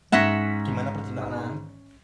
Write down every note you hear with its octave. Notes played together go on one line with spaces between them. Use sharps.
G#2 C#4 E5 F#5 A#6 B6